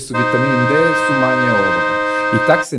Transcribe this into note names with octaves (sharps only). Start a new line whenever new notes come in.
D#4 C5